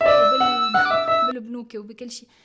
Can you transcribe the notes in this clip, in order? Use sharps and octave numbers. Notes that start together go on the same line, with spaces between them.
E5
D5 E6
F#5
F#5 F#6
D6
E5 E6
E5 E6